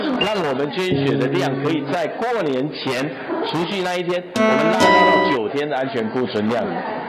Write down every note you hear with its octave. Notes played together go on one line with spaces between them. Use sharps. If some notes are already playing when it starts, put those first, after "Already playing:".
F7
C#3
A3 B3
G2 F#3 D#4 B5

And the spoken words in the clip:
让我们捐血的量可以在过年前除夕那一天，我们拉高到九天的安全库存量，